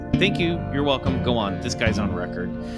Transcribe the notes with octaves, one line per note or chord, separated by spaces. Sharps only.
D2 D3 A#3 C4
G1
G1 F2 D3 F#3
F#2
F2 G#2 G3